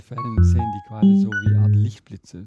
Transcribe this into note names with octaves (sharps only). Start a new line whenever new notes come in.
C#6
F2
G#5
G3
F#6
G#2